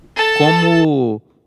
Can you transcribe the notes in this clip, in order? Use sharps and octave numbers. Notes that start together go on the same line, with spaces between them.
A4 A5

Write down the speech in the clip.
como